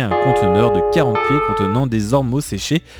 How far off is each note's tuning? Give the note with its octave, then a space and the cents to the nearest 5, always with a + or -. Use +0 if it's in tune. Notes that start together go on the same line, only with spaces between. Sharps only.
F4 +25 G#4 +0 D5 +0
A4 +0 D#6 -35